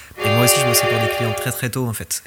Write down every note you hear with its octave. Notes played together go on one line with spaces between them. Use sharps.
F#4 G#4 D5 D#5 F5 G5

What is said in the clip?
Et moi aussi, je bossais pour des clients très très tôt en fait.